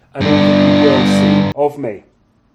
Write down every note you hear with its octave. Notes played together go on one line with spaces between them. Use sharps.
G2 D3